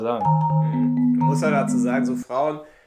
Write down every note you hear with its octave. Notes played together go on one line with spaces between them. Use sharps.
G#5
D#3 A#5
A#5
D#3
B3
B3
D#3 A#5
G#3
B3
B3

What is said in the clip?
sagen. Mhm. Man muss ja dazu sagen, so Frauen,